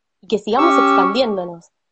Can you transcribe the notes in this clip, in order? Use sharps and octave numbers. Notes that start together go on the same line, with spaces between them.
C#4 G4 C#6 E6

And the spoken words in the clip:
y que sigamos expandiéndonos.